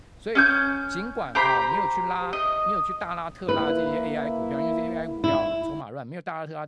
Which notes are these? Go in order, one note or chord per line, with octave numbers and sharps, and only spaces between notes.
C#4 D#6 G6
G4 C5 A#5 B5
D#5
A#3 E4 B4
E4